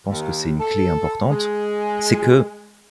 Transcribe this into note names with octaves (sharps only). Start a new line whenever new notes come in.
D#2
A4
G#3